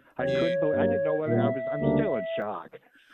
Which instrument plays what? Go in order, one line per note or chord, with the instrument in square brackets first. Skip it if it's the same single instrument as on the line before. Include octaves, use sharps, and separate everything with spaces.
[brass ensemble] E2 C#3 F#3 C#4 G4 [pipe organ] C#5
[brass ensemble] G2 F#3 A#3
[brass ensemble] A#2 G3 B3 [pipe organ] E5
[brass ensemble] D2 C#3 G3 A#3 D4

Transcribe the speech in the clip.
I You- couldn't believe. I didn't know whether I was. I'm still in shock.